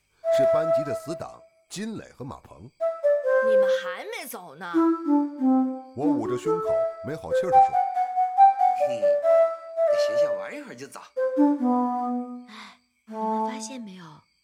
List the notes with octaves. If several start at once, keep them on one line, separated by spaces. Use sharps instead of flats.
E5
E5
D5
C5
E4
D4
C4
D4
F#4
A4
E5
C5
G5
F#5
F#5
F#5
G5
F#5
D5
D5
E5
E5
D5
C5
D4
B3
A3